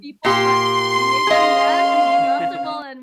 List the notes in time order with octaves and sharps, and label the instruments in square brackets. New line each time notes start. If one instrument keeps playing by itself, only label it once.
[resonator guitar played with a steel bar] A#2 G4 [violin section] C6
[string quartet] C#4 F5 [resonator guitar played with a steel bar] G#4 D#5